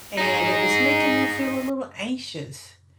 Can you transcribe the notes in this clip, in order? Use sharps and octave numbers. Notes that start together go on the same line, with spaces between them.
D#4 G#4